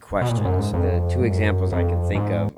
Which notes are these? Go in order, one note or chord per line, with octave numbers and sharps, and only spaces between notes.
B2
A#2
G#2
F#2
G#2
F2
G#2
F#2
F2
G#2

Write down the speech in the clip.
questions. The two examples I can think of